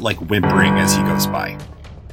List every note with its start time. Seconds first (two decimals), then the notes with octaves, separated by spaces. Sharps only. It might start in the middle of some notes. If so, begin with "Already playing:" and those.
0.43 G1